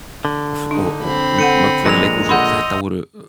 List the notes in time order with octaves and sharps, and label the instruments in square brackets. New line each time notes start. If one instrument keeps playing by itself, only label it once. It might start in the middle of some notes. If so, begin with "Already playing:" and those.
[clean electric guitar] D3
[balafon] D4 [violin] D#4
[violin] C4 B5
[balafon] A4 F#5 [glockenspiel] C#7 D#7
[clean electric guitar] A#2 D3 G#3 [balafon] F3 [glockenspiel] A#6 F7
[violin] D#5 [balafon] F#5 B5 [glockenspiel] C6 E6 G6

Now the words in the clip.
Og, og, og, og mörg fleiri leikús og þetta voru